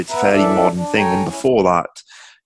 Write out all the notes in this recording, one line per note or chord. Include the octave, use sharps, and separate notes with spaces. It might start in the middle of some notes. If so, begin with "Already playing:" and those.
B3 B4 E5 A#5
F#2 E3 D4 A4 D5 E5
D4
A4 C#5 G5 G#5 A#5
C#4 E4